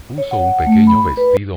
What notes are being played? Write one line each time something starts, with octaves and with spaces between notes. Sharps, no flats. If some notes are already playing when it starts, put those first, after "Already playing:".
C#5
F#5
A3
B5
B4